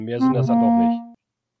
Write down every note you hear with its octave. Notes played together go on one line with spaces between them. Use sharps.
C4
C3
A#3